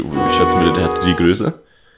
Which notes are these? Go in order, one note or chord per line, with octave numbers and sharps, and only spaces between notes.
E2 B3 D4 F#4 A#4
G#4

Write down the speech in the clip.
ich schätzen würde, der hatte die Größe.